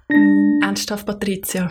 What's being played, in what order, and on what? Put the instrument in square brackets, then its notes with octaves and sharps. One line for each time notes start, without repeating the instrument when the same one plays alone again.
[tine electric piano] D4 A#6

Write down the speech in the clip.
Mm. Ernsthaft, Patricia.